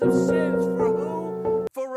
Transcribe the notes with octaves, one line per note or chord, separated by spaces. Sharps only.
C3 F#3 C4 A#4
A#4
A#4
A4
A4